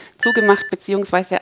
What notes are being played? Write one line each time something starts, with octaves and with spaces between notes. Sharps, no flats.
A6